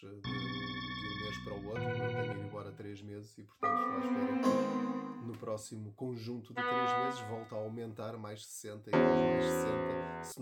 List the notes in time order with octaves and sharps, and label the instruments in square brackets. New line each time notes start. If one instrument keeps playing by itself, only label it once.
[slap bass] B1 B3 C4 [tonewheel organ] C#6 A6
[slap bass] G#1 [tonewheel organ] A#2 B4 F#5
[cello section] B3 C4 [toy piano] A4 F5 D6
[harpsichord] D#3 G#3 C5
[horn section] B3
[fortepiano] E2 [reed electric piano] C#4 F#4 C5